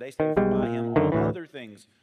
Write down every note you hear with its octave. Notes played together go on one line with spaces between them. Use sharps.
D#3
B1 B2 G3 G#3
A#2
F#2 D3 D#3
D2 A2 E3